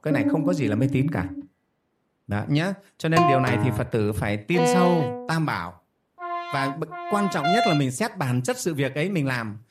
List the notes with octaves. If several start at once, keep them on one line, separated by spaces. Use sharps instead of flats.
C#4 D4
F4
G#2
B3
F4
F4
F5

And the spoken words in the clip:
Cái này không có gì là mê tín cả. Đó nhé cho nên điều này thì phật tử phải tin sâu, tam bảo. Và quan trọng nhất là mình xét bản chất sự việc ấy mình làm.